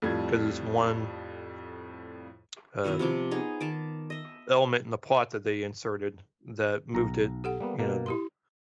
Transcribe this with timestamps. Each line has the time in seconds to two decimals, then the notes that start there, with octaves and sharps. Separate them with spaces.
0.02 F2 A2 F3 G3 G#6
2.84 B2 D#3 E4 E5
2.99 C3 F3 D6
3.31 B3 D#4 G#4
3.61 D#3 A5 D6
4.10 D#5 E5
6.94 B1 A#5
7.44 G4 A4 F#5
7.60 G3 A#3 B3
7.79 B2 A#3
8.06 E4 G4 C6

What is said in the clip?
because it's one uh, element in the plot that they inserted that moved it, you know,